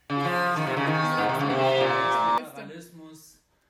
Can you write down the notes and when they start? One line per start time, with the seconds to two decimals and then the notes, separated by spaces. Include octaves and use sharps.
0.10 C#3
0.25 F3
0.56 D#3
0.67 C3
0.77 C#3
0.88 D#3
1.18 G#2
1.29 C3
1.39 C#3
1.50 C3
1.80 A#2